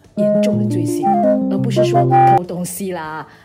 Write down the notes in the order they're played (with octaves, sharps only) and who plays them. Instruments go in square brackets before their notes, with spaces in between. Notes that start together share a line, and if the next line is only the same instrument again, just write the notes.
[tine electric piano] G#3 [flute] D#5
[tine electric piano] G#3
A#2
D4
F4
[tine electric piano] G#3 [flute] G5
[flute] F5
[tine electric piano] C4 [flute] D#5
[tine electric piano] G3
C3
[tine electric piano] F4 [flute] D#5
[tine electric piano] C3 [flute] F5
[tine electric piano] F4 [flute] G5